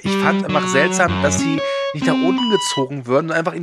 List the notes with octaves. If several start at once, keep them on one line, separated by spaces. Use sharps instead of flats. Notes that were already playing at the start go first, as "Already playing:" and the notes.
G3
F#3
F#2
C#4
C#5
C4
B5